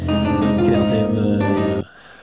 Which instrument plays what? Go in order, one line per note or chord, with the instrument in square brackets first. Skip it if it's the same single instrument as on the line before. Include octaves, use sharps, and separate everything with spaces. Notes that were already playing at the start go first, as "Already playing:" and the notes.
Already playing: [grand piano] F1
[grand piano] G#3 [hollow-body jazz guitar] D#4
[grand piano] G#2 [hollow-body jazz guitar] D4
[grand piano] G#2 [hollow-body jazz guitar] D#4
[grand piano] A#1 [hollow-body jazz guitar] F4
[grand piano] G#2 [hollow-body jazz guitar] D#4
[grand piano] A#3
A#3
G#2
[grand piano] G3 [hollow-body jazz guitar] D4
[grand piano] G3 [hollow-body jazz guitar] D#4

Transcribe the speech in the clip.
Så kreativ, eh,